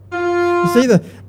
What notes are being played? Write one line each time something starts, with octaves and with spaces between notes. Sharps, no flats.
F4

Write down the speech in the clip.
You see, the,